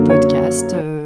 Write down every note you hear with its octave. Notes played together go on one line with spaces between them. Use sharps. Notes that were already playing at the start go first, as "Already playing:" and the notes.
Already playing: F#2 D3 F#3 A#3
C#5